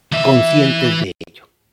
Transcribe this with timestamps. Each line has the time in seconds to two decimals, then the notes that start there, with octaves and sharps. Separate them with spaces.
0.12 E3 E5